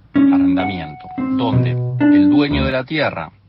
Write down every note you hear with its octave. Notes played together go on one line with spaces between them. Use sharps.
C#4
F#5
C4
B2
D4
D2